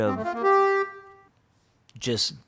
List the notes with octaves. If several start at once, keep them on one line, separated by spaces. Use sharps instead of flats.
C4
A3
F4
A#3
G4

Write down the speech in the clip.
of just